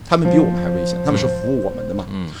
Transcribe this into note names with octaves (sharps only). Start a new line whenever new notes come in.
F3 C5